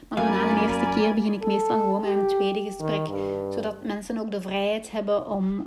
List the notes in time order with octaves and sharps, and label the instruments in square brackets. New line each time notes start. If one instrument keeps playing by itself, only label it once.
[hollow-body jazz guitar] F#2 F5 [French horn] A#3 [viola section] A#4 D5 B5 [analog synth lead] G#5
[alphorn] A4
G4
D#3
G2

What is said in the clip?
Maar zo na de eerste keer begin ik meestal gewoon met een tweede gesprek. Zodat mensen ook de vrijheid hebben om...